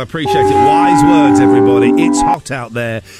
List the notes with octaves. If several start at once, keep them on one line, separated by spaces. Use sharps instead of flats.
G4 G#5
D4
G#5
D4
B5
D4 G#5
D4
G4 G5
G4
D4
B3
B3 B5
G#5